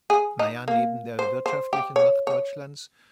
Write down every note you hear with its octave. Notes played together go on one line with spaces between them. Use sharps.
G#4
D#4
A#3
C5
C5
G4
C#5
C#5